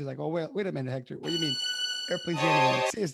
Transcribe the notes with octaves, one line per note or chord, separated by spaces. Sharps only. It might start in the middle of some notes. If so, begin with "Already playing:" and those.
F#6
G4 C5 C#5 D#5 A5 D#6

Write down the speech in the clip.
It's like, oh, well, wait a minute, Hector. What do you mean? Airplanes didn't even exist.